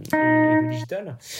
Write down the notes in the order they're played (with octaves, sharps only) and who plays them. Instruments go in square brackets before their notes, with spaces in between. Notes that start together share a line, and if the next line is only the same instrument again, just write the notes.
[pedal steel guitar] D#4